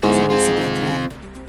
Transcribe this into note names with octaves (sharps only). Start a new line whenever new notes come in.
G#2 D3 G#3 B3 E4 F#4
G#3 C4 F4 G#4
C3 D#3